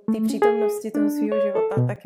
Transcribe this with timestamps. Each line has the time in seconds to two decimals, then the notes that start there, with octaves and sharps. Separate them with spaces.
0.08 A3
0.30 C#4
0.42 G#4
0.95 D4
1.32 C#5
1.55 A4
1.77 B2